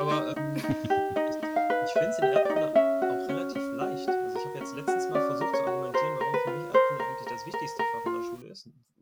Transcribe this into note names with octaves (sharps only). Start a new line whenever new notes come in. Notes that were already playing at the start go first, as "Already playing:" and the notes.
Already playing: G4
D#4
D#4
D#4
G4
D#4 D#5
D#4
F5
B4
B4 E5
G4
D#5
D#4 D5
D#5
C#4 E5
F#4
C#4
C#4
F#4
F#4
A#4
C#4
F#4
C#4 D5
A#4
C#5
F#4
A#4 C5
A#4
B4
F4
A#4 C5
A#4
A#4
A#4
A#4
F4